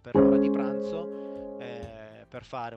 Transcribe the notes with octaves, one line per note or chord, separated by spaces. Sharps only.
G#3 C#4 C5